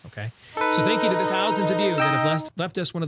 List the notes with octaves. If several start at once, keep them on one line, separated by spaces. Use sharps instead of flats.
D#4 A4 B4
D#5 G5 E6